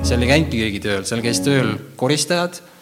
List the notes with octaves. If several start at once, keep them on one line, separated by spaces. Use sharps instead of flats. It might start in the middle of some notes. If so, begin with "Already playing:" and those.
Already playing: E2 C#3 G#3 C#4
G#2 F#3 C#4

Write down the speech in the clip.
seal ei käinudki keegi tööl, seal käis tööl koristajad,